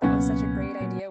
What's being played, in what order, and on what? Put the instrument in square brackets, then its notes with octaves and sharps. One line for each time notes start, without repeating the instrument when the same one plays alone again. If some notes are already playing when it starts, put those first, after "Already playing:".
[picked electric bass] C#2 B2 F#3 A#3 [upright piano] B3 C#4
[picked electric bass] A#2 F#3